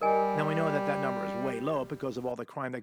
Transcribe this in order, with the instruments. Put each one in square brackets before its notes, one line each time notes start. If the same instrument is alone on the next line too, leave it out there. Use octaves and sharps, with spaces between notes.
[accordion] G3 [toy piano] A#4 D#5 G#5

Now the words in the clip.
Now, I know that that number is way low because of all the crime that